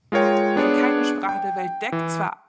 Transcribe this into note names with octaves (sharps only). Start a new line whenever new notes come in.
G#3 F4 A#4 C#5 G5
B3 D4 G#4 C#5
G5
E3